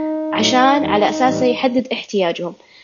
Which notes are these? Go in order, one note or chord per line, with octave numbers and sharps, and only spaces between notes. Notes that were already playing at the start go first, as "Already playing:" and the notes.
Already playing: D#4
A2 F#3 A3
E2 D#3 G3
A2 E3 G3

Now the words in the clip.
عشان على أساسه يحدد احتياجهم.